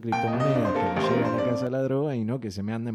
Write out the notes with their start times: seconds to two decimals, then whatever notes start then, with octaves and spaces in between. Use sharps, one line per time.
0.12 A#2 G5
0.27 D#5
0.33 C2
0.40 D#5
0.55 G2 D5
0.65 C5
0.75 A#3 A4
0.86 A#4
0.96 A1 G4
1.04 C5
1.10 A#4
1.17 G2
1.25 C5
1.38 F2 D5